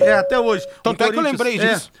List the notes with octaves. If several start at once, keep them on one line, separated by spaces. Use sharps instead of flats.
C#5